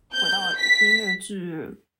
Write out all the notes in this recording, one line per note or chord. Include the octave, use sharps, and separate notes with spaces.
G6
B6